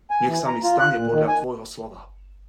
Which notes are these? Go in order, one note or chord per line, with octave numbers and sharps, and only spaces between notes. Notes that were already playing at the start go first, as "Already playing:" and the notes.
G#5
E3
A#5
F4
F#6
A#2
D#3
G#5